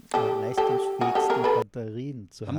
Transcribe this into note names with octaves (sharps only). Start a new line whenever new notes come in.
G4 A4
G4 A4
F#4 G#4
G4 A4
G#4 A#4
A4 B4